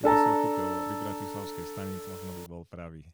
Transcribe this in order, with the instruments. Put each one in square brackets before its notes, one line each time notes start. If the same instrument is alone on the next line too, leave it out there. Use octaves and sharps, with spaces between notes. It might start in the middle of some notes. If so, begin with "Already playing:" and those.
[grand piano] D4 A4 A5 A#5